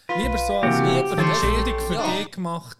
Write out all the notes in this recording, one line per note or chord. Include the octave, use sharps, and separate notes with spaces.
F4 B4
B1
C3 E3 A#3 F#4 G4
D#3 A3 C#4 A4 C5
A#1
D4 D#4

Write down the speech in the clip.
Lieber so, als Lieber die definitiv- für ja, dich gemacht.